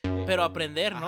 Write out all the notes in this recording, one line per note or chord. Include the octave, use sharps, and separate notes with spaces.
F#2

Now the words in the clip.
eh, Pero aprender, ¿no?